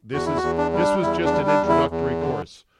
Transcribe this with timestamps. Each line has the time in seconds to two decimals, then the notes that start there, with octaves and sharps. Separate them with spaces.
0.13 E2 F#4
0.26 E4
0.37 F#4
0.43 E2
0.58 D4
0.73 G3 D4
1.02 E2 E4
1.25 D4
1.32 G3
1.47 D4
1.61 E2
1.69 E4
1.91 E2
2.21 D3